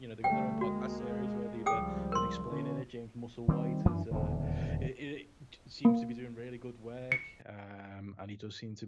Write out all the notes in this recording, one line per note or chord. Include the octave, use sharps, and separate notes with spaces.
D2 G3 A3 G5
G#3 A#3 F#4
C#2 F3 G3 G#4 G5 D#6
A#4 C6
D3 E3 C#4
D#3 G3 C4
F#2 E3 D4
D#1 E2 D3
A#3
C#7